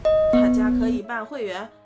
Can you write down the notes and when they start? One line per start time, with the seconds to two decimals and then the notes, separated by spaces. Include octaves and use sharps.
0.05 D#5
0.33 B3